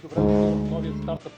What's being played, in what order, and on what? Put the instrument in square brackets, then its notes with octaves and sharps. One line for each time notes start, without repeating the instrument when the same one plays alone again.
[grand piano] D2 D3 G#3 [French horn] G#2